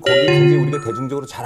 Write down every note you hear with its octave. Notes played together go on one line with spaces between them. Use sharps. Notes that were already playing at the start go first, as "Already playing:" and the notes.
G4 C#5 F6 A#6 F#7
D3 F4
E6